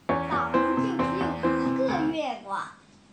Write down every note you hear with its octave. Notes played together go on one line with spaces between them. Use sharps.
E2 C#4 C#5
E2
E3 C4 C5
C3
E2 C4 C5
E2
E3 C4 C5
C3
D2